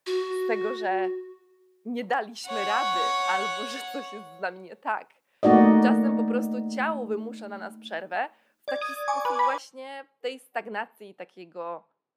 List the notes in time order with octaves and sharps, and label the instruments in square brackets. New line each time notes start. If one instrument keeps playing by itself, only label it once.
[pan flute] F#4
[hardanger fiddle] C#5 F#5
[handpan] A3 A#3 D#4 F#4 D5 D#5
[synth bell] D5 G#6
[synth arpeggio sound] D#6
[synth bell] G#5 C#6 D6
[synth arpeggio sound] B4
B5